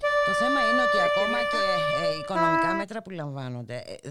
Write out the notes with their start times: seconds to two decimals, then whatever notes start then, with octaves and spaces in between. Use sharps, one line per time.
0.03 D5
2.35 E4